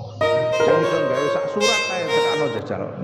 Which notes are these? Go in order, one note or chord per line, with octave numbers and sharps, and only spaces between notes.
A#4 D#5
C5
A#4
C5
C#5
C#5
C5
A#4